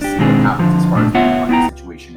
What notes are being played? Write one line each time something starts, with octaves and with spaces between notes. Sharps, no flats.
D4 G4
B2 D#3 G#3 C4 D4 G#4
D3 F3
A#2 A3 D4
B3 F4 C#5 E5 F#5
B3 E4 G5 A#5